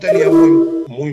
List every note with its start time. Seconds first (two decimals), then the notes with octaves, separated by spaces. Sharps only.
0.08 D#5
0.13 G4
0.19 A#4
0.25 G4
0.31 E4